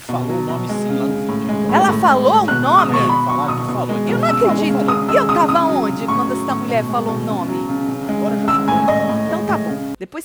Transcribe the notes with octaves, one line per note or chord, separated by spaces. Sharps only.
B2
F#3
B2
G#3
C#3
C#3
A2
G#3
A2
A2
G#3
A2
B2 F#6
G#3
D#6
B2 C#6
B2 B5
F#3 C#6
B2 D#6
B2
G#3
B2
C#3 E6
G#3
C#3
C#3 D#6
G#3 E6
C#3 D#6
C#3 D#6
F#3
C#3
A2 C#6
F#3
A2
B2
G#3
B2
C#3
F#3
C#3
C#3
G#3
C#3
G#3 E6
A2 G#5
A2 D#5
A2
G#3
A2
C#3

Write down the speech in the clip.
falou o nome sim lá no vídeo. Então, Ela falou um nome? É, falaram que falou. Então, eu não acredito. Falou, falou. E eu tava onde quando essa mulher falou o nome? Agora já falou, então foda Então tá bom. Depois